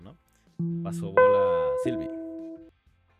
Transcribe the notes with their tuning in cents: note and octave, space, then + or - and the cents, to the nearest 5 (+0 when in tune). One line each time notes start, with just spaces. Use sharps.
E3 +45
B4 +45
E4 -20